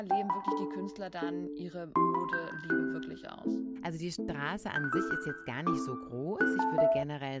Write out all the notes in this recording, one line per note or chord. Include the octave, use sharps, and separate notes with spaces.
G5
B5
D4 A4 B5
D4 A4
C4 E4 G4 C6
B5
G6
G6
C4 E4 G4 F#6
A3 C4 E4 A4
A3 C4 E4 A4
G6
F#6
C4 E4 A4 E6
F#6
G6
C4 E4 A4 D6
C4 E4 A4 F#6
A5
E5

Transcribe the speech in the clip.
leben wirklich die Künstler dann ihre Modeliebe wirklich aus. Also die Straße an sich ist jetzt gar nicht so groß. Ich würde generell